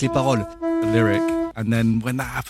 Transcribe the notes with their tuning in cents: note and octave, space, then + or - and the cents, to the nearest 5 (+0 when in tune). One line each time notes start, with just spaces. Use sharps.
E4 +30
E4 +5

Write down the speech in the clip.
les paroles.